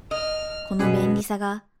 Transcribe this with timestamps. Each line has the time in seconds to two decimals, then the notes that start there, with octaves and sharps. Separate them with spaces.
0.11 D#5 F6
0.79 F#2 B2 G#4 B4